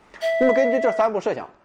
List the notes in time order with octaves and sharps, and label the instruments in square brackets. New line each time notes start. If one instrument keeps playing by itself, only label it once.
[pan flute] E5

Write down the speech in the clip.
那么根据这三步设想，